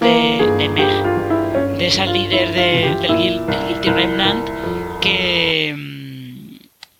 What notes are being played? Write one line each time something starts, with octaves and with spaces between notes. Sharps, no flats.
E3 A#3
G1 G#4
G1 G4
F4
G1
E4
G1 C#4
G1
F4
G1 E4
F4
E3
G4
A#2 E4
C2
C2
C2
F2
F2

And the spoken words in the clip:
de, de Meg, de esa líder de- del, Guil- del Guilty Remnant que mm,